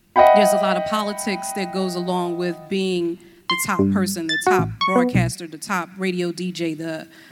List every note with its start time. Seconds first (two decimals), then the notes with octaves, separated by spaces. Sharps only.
0.16 D#5 E5 F#5 G5 B5
3.50 C6
3.79 G2
4.29 A6
4.47 F#4
4.59 A1
4.81 C#6
4.96 B3
5.15 B1